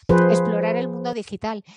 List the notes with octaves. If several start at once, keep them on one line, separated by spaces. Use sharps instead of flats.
F3 G#4 B4 C5